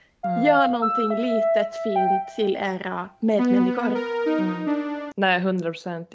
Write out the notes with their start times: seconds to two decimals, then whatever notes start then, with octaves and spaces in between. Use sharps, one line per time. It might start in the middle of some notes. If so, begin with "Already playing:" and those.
0.23 F5
0.82 E6
1.10 E5
1.96 G5
3.39 B3
3.95 A#4
4.26 D#4
4.67 D4